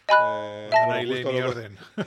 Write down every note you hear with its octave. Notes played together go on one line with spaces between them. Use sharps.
D#5 G#5 B5 F#6
E5 A5 A#6